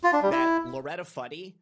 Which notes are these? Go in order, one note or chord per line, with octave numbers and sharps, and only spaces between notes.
F4
D4
G3
E4